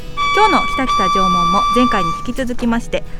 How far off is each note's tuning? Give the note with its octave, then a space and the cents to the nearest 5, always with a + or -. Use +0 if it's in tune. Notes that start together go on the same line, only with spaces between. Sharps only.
D6 -40
D6 -15